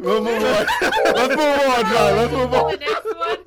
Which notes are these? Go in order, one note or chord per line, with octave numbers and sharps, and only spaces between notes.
B4 C#6
A4 B4 C#5 D#5 G5
D#2 D3 A#4 F5 F#5 D6
A#4 D#5 F5 G5 G#5 A#5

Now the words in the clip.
we'll move on. Let's move on, John. Let's move on.